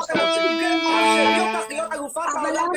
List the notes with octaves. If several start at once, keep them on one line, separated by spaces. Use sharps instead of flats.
E4 E5
A3